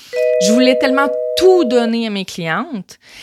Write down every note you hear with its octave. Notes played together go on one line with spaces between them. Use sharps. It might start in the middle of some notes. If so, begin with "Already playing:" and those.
B4 D#5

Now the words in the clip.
Je voulais tellement tout donner à mes clientes.